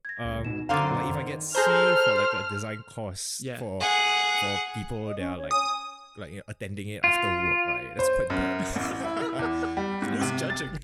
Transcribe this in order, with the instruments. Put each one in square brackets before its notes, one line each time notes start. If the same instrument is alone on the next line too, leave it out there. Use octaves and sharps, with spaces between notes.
[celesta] G#6 A#6
[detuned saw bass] C#2
[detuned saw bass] B2 [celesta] D#4 E7
[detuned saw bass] F#2 [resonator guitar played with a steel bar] D3 C4 F5 [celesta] A#5 D6 A6
[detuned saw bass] D#3
[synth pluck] G#4 A#5 G6 [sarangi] A4 [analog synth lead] C5 [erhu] F6
[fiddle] G#4 F#5
[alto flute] D#5
C#4
C#5
[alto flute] G#5 [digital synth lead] D#6
[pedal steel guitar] F4
[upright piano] C5
F#2
A1
E4
E2
G3
G#2
C3
A6